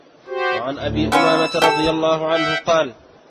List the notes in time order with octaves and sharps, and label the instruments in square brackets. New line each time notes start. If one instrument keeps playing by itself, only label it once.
[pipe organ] F#4 G4 C5
D2 A2
[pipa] B3 C#4 F4 [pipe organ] E6
[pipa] G4 A4
[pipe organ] E5 F#5 G5